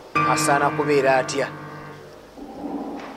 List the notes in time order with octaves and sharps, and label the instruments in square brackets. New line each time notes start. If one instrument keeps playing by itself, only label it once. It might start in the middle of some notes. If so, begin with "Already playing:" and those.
[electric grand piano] G1 D#3 D6 D7 D#7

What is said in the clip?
asaana kubeera atya?